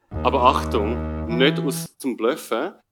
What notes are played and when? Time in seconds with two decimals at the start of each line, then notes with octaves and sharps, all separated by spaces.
0.12 D#2
1.29 E3